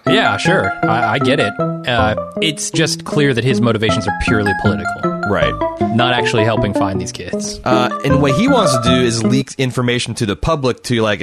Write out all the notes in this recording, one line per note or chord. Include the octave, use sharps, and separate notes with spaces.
C3 E5
F5
E3 G#5
F5
E3 F5
F5
C3 E5
F5
E3 E5
F2 C5
D5
G#3
E3
G#3
G#3
F2 E5
G#5
F2 F5
G#5
G#2 F5
F5
F3 E5
F5
G#1 D5
E4
G#2 F4
F4
B2 A4
E4
B2 E4
D4
B2
G#3
G#3 E4
D5
F2 C5
D5
F2 F5
E5
D5
E5
F2 E5
G#3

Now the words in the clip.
Yeah, sure. I, I get it. Uh, it's just clear that his motivations are purely political, Right. not actually helping find these kids. Uh, and what he wants to do is leak information to the public to like